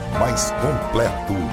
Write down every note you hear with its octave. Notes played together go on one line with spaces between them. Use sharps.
G#3 E5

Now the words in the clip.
mais completo